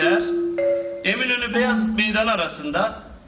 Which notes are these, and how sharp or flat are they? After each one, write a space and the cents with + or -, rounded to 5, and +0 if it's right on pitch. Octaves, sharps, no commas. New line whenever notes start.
F4 -30
C#5 +25
A3 +5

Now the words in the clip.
eğer Eminönü Beyazıt Meydanı arasında